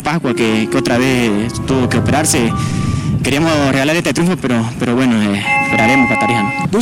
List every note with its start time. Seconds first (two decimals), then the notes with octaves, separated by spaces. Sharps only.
0.25 F4
0.49 C#4
1.07 C2
1.27 C#5
1.41 E4
1.69 G#1
1.92 C4
2.21 F#6
2.50 D6
5.45 C#4 G#5 C7 E7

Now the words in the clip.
Pascua que, otra vez tuvo que operarse. Queríamos regalar este triunfo, pero, pero bueno, esperaremos para Tarija.